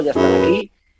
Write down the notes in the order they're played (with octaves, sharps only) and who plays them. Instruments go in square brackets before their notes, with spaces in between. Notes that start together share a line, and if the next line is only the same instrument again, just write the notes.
[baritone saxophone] F#2 [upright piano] E4 G#4
[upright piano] G#4 B4
G#4 B4